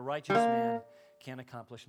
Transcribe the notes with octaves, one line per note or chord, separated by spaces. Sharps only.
G3
A#3